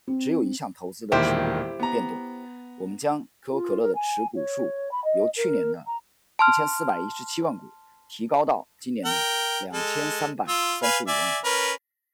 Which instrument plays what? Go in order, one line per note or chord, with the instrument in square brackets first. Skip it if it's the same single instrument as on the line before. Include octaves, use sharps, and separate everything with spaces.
[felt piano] C4
[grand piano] E1 A#2 D#3 [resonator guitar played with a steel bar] E4 G4 C5
[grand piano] B3 A#5
[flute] F4
A#4
G#5
C#5
B5
D#5
A#4
A#5
[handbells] A5 C6 F6
[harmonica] A#4 G5
G#3 A4
F4 E6
B4 F5 G#5
D5 E5 G#5
C#4 A#4 B4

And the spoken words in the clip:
只有一项投资的持股有变动。我们将可口可乐的持股数由去年的一千四百一十七万股提高到今年的两千三百三十五万股。